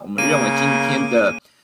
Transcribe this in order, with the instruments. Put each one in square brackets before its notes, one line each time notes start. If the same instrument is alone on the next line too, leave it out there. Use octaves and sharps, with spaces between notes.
[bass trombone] C#3 [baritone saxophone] A#3 [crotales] D#7